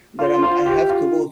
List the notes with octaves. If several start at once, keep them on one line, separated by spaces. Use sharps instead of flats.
F4 C5 F5 C6
F4
G4
F4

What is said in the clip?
that I'm, i have to go